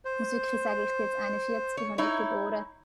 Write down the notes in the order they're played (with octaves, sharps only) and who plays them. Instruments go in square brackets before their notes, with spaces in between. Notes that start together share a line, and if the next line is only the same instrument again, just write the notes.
[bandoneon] C5
[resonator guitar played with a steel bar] C#5
D#4 E4 C#5